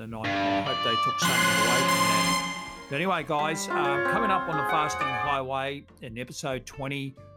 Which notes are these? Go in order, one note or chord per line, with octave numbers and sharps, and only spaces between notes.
G2
D5
F3 C#4 C6 F#6
C6
G3
F4
C#5
C4
G#4
F#5
D5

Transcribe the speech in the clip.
And I, I hope they took something away from that. But anyway, guys, uh, coming up on the Fasting Highway in episode 20,